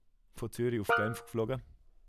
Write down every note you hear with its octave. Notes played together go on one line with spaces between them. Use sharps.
A#4 F5 D6 D#6 F6 F#6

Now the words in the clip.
von Zürich auf Genf geflogen,